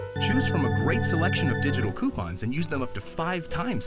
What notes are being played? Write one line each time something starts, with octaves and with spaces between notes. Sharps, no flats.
G2 C#3 A4 F#5 A6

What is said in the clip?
Choose from a great selection of digital coupons and use them up to five times